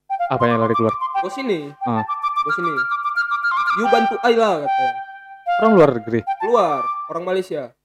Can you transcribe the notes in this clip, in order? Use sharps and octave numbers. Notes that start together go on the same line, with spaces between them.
G5
F5
C6
D6
C6
D6
D6
C6
G5
G5
A5
D6
D6
D6
F6
D6
F6
D6
D6
F6
D6
F6
C6
D6
F6
D6
G5
G5
F5
G5
A5
D6
D6